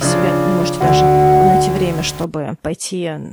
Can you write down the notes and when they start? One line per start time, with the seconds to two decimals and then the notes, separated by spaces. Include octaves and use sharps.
0.01 C#3 F3 D4
0.81 D2 D3 F#4